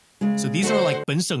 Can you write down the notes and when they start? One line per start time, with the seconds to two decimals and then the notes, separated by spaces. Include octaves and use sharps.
0.21 C#3 G#3
0.63 D3 A3 F#4 C5